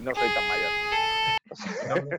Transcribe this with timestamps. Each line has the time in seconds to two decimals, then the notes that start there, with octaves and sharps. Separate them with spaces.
0.16 G#4
0.92 A4